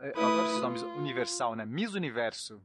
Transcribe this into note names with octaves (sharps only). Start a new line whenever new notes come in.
A3 E4 B4 D#6
F4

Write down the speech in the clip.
Eu adoro esses nomes universal, né? Miss Universo.